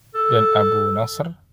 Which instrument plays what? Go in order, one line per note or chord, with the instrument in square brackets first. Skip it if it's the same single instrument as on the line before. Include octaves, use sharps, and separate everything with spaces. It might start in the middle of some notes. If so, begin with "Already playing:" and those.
[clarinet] A4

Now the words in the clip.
dan Abu Nasr